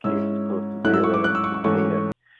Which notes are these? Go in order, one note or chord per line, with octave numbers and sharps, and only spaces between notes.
G#2 G#3 C#4 E4 E6
G#2 F#3 A3 C#4 E4 F#6
E6
C#6
D6
F#6
E6
C#6
C#6
G#2 E3 A3 C#4 C#6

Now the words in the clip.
cases close to zero and to contain it.